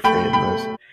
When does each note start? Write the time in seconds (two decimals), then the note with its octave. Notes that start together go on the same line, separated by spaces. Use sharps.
0.04 A3 G5 B5
0.33 G5 B5
0.48 A3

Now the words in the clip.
frame as